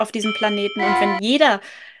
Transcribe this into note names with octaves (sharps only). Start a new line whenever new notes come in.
E6 D7 G7
F4 F#5 B5 B6 C#7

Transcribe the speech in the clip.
auf diesem Planeten und wenn jeder